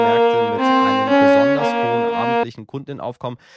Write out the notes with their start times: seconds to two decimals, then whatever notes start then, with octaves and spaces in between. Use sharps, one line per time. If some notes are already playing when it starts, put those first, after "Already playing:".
Already playing: A#3
0.58 C4
1.09 C#4
1.60 A#3
2.11 A#3